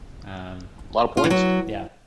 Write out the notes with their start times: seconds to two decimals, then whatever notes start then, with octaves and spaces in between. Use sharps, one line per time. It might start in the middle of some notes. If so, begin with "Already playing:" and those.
1.17 F4
1.24 E3
1.30 F#3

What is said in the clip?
Um, A lot of points. yeah,